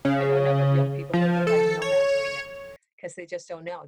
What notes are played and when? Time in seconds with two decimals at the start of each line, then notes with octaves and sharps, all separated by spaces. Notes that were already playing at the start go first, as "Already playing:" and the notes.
0.05 C#3
1.13 F3
1.47 A4
1.82 C#5